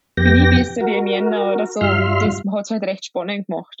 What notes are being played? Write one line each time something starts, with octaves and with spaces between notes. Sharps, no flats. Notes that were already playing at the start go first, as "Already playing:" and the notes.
F2 B3 G4 G5 A#6
F#4 A#4
G2 G3 F4 E5 C6 F6